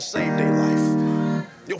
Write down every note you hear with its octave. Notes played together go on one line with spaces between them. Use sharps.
D#3 G3 A#3 D#4